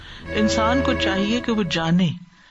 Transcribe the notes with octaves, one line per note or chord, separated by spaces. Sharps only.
E2 E4 C#5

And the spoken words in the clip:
انسان کو چاہیے کہ وہ جانے